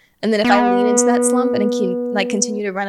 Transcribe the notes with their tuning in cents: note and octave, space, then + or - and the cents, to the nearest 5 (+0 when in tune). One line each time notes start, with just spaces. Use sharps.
B3 -20